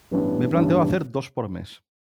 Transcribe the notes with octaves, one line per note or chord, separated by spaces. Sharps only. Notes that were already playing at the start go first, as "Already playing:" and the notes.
A1 G2 E3 B3 D4
A1 G2 E3 B3 D4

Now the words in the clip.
me planteo hacer dos por mes,